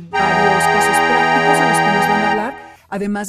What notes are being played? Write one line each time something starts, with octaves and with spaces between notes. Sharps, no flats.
E2 G#4 G5 A#5